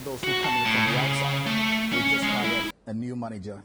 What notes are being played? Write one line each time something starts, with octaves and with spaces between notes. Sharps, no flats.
F#4
A5
A2
C#3
A3
C#4
G#3
E4